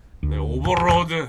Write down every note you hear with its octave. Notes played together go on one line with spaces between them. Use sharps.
D2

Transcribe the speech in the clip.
네 오버로드.